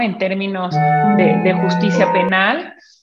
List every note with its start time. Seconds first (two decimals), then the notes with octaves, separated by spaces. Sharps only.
0.71 D#3 A4 D5 F#5
1.04 G#3
1.18 F#5 G#5
1.30 F3
1.54 B4 D#5 A5
1.94 D#4 B4 C5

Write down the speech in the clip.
En términos de, de justicia penal